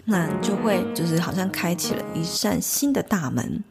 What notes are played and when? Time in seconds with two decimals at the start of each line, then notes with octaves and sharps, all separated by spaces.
0.13 F#2 F3
0.23 G#3
0.28 F#3
0.33 D#3
0.42 A#3
0.52 D#3 B3
0.72 G#2 A#3
0.91 G#2
1.12 D#3
1.30 G#2
1.50 D#3
1.70 D#3
1.84 A#3
1.89 C#3 G#3
2.09 F2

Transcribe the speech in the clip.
那你就会就是好像开启了一扇新的大门。